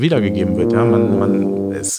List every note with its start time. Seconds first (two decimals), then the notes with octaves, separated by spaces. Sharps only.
0.13 G#2
0.60 A#2
1.07 G2
1.39 G2